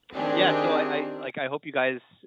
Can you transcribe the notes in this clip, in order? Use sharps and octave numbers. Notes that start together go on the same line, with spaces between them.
D#3 C4 D4 G4 G#4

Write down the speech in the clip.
yeah, so I, I like I hope you guys